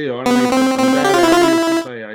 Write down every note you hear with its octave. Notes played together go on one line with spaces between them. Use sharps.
B3
C4
C4
G4
F4
E4
F4
E4